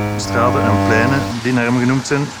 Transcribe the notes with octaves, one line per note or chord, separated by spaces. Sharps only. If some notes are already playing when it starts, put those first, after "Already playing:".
Already playing: G#2
G2